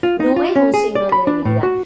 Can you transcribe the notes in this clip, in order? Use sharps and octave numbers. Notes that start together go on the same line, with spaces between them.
F4
D#4
F4
C#4
G#4
D5
B5
D4
A2
F#4